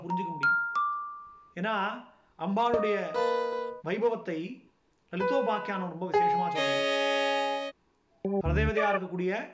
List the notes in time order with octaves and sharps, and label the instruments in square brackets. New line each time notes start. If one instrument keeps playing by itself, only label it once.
[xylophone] A#5
F6
D6
[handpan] D#5
[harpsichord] A#3 A5 [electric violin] B4
[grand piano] B4
G#4
[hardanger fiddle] C#4 D#5
[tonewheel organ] G3
D2
D5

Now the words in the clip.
புரிஞ்சுக்க முடியும். ஏன்னா அம்பாளுடைய வைபவத்தை லலிதோபாக்கியானம் ரொம்ப விசேஷமா சொல்றது. பிரதேவதையாக இருக்கக்கூடிய